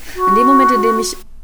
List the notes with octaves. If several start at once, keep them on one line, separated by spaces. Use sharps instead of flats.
F#4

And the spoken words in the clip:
In dem Moment, in dem ich